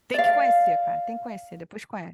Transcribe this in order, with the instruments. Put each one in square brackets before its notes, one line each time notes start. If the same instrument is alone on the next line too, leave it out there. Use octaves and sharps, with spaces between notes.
[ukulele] D5 F5